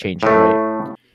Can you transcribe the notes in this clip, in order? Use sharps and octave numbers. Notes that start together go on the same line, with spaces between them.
A2 A3